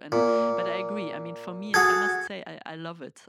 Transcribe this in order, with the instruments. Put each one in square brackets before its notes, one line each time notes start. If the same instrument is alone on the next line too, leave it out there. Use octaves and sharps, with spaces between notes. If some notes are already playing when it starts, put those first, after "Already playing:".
[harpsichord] A#2
[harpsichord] F#4 G#4 A4 [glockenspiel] G#6